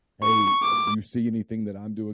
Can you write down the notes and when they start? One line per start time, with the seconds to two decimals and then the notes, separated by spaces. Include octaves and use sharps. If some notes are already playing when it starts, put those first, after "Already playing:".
0.23 C#6
0.63 D6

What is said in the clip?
hey, do you see anything that I'm doing?